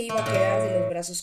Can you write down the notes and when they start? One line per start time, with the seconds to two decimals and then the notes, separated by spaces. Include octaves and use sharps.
0.09 A3
0.18 A#2
0.26 A2
0.34 F#3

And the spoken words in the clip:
iba a quedar de los brazos